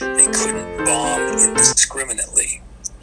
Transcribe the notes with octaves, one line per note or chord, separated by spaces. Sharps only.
C4 G4
A3
A4
F2
D#3 A4 C5
C4
G4 A#4
A3
C3 A4 C5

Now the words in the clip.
They couldn't bomb indiscriminately.